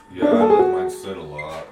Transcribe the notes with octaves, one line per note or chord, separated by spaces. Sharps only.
D4
A#3
A4
G#4
F#4